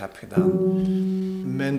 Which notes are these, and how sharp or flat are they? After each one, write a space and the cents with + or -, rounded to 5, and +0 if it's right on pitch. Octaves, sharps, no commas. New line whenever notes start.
F#3 +35